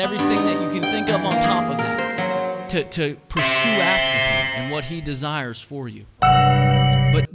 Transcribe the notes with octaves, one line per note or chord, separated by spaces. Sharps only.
B3
G2
D#4
G5
E3
A#3
G#4
A#4
C5
F#3
C5 E5
F#1 G2 C3 F#3 F#5 E6